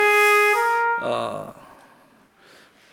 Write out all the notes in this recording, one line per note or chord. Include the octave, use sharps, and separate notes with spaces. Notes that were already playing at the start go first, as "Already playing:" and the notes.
Already playing: G#4
A#4